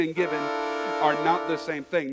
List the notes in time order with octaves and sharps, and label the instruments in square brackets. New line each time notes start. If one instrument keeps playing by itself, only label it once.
[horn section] D4 E4 F4 A4 A#4 D5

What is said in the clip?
and given are not the same thing.